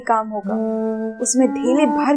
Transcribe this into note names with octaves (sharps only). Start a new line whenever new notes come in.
G3
A3
C#4
E4
D4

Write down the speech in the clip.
काम होगा। उसमें ढेले भर